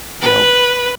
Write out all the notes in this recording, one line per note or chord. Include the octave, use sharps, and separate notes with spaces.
B4